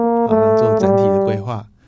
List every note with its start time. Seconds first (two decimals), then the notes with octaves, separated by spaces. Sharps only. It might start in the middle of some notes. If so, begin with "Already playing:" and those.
Already playing: A#3
0.29 A3
0.81 G3